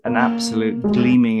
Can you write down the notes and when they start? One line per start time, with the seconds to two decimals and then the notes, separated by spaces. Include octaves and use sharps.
0.07 A#3
0.84 G#3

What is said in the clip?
an absolute gleaming